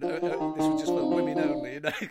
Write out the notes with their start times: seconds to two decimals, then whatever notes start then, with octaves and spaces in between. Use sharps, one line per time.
0.03 F3 D4 F4
0.22 F3
0.31 G4 A#4
0.40 D#3
0.59 D#3
0.66 D#4
0.73 D4
0.87 F3 D4 F4
1.01 C4 D#4
1.11 F3 C4
1.36 F3 D#4
1.43 D4
1.56 D4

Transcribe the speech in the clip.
Uh, uh, this was just for women only, you know.